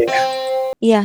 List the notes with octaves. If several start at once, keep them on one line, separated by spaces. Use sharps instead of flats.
C4